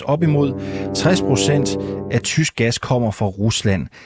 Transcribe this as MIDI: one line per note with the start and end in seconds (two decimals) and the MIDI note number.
0.19 2.30 37
0.19 2.30 43